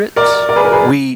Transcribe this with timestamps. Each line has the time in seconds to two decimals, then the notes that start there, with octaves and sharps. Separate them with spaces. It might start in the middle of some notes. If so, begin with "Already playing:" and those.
0.16 A#4 D5
0.49 A#4 D5
0.56 G#4 B4
0.65 A#4
0.72 G#4 B4